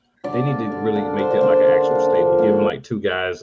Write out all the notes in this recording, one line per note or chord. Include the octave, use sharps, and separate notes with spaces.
D3 D5
A#3 D4
D3
A#3 D4
D3 C5
D5
A#3 D4 C5
D3
A#3 D4
F3
A#3 D4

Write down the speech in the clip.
they need to really make that like an actual stable. Give him like two guys.